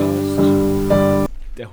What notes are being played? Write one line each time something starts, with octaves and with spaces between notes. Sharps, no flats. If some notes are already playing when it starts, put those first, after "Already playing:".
Already playing: G2 D3 G3 D5
G2 D3 G3
G2 D3 G3 D5